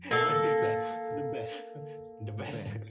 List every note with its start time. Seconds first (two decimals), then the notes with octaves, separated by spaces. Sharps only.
0.11 A#3 A4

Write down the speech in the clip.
Nah, the best, the best. The best.